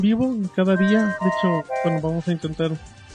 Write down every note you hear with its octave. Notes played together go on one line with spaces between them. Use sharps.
D#5 C6 G6
D#5 E5 A#5 C6
C5 D#5 E5 G5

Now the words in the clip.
vivo cada día. De hecho, bueno, vamos a intentar